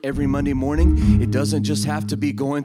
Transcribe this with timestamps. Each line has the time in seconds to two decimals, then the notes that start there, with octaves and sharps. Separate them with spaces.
0.12 D#1 B3
0.46 F2
0.77 D2 D#4
1.02 G#2 G#3